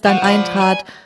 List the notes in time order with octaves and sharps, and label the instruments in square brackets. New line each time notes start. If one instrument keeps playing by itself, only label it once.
[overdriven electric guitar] F3 [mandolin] F#5 C#6
[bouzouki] B4 D5
[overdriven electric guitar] G#5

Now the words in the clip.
dann eintrat,